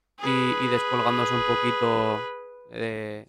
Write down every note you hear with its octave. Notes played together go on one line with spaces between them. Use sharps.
G#4 B4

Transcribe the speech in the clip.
y, y descolgándose un poquito de...